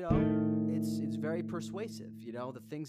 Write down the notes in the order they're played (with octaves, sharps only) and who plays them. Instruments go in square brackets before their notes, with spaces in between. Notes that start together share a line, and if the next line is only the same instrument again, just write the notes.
[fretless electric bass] A2 D#3 A3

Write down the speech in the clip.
know, it's it's very persuasive. You know, the things